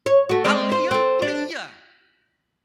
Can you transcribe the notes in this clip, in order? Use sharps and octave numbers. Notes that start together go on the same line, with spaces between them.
C#5
A3 F#4
G#3 C4 D5
C5
C4 A4
D4